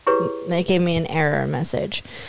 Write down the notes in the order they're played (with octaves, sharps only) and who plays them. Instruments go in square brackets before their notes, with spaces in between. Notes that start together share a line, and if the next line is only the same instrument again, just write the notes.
[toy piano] E4 G4 G#4 B4 C#5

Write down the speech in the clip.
it gave me an error message.